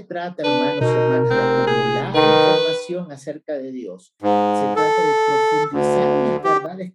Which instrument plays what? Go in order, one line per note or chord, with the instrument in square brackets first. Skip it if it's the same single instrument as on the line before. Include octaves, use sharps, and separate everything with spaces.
[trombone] D4 [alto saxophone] B4
[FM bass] B2 [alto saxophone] D#4 [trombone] A#4
[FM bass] F1 [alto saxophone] C4
[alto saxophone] G#4
[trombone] D#3 [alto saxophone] B4
[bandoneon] G#2
A4
D2
G4